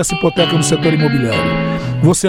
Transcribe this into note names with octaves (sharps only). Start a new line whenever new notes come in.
G4
C#2 D3 F#4
A#3 C4
A#3
E3 A3 C4 D#4 G#4 C#5
B2